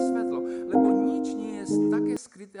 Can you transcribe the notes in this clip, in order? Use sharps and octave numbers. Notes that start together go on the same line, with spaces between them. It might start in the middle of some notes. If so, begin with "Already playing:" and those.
Already playing: C4 F4 C5 F5
C4 D#4 A#4 F5
D#3 G#3 D#4